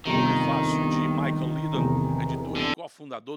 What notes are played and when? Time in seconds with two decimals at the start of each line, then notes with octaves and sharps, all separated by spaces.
0.05 G1 F2 C3 D#3 F3
1.73 F1 E2 C3
2.56 D3